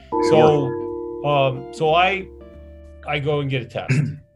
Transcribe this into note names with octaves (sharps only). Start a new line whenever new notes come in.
D#4 F4 A#4 A5 B5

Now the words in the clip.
So um, so I I go and get a test,